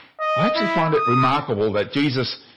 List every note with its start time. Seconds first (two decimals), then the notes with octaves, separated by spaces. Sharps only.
0.20 D#5
0.56 E4
0.95 D#6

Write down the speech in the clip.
I actually find it remarkable that Jesus